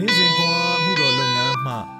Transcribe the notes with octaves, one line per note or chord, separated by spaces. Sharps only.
B4
B4